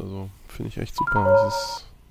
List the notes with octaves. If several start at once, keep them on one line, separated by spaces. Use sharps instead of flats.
B5
F6
A#5
C#5
A#5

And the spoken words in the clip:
Also finde ich echt super. Es ist